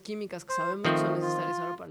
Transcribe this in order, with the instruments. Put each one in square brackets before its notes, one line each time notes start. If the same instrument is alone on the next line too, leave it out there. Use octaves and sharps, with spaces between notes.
[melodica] C5
[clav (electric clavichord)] D#3 F3 C4 [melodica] A3
[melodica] F4